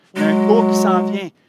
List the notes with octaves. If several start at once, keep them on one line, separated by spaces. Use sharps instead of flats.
F#3 G#3